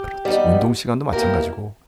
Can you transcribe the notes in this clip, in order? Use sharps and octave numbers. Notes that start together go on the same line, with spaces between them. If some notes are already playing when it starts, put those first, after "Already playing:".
Already playing: G4
G3 B3 D#4
B2 A#3 E4 G4 A#4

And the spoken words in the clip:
그렇죠. 운동 시간도 마찬가지고